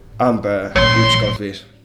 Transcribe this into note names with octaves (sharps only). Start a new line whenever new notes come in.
A1 A#2 F#3 C#5 C6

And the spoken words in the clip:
MP 1 5.